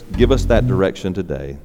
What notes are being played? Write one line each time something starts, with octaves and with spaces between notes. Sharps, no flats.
F1 C#4
B2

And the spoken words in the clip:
give us that direction today.